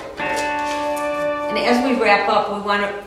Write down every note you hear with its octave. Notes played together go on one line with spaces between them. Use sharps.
D4 F#4 C#5 D5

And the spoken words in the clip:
And as we wrap up, we want to,